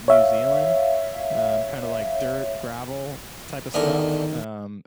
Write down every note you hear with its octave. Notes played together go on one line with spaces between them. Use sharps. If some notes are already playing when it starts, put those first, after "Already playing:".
C#5 E5 F5
E2 D3 D#3 A#4